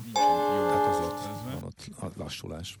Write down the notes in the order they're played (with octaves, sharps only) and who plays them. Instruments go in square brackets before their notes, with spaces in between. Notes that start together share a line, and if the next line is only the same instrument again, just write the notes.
[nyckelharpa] D4 [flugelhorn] G#4 [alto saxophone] C5 [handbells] G#5